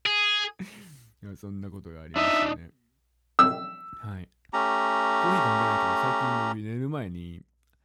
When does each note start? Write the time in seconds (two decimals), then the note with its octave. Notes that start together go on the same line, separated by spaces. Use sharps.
0.06 G#4
2.16 D4 D#4 D#5 E5
3.39 E6
4.53 A3 C#4 G4 A#5